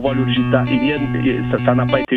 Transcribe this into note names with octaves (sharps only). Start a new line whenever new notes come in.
B2
B2
D4
B2
B2
B2
D4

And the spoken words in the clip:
voit le résultat. Il y a- ça n'a pas été